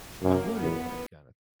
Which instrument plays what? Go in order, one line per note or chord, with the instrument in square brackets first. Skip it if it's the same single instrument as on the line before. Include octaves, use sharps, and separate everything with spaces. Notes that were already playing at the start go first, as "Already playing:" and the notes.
[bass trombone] F#2 [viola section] A#3
[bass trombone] E2 [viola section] B3